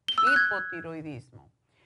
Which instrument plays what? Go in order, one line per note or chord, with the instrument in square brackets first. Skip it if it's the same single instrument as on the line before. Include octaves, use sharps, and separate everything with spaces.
[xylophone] G7
E6
F#6
G#6